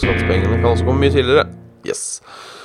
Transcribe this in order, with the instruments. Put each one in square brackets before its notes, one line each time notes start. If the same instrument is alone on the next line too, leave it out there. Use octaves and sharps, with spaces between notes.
[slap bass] F2 A#2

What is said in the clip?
Skattepengene kan også komme mye tidligere. Yes.